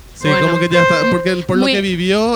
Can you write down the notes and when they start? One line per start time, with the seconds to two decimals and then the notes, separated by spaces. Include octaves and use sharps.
0.23 C5
0.72 C5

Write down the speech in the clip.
Sí, Bueno, como que ya está, porque por lo muy- que vivió...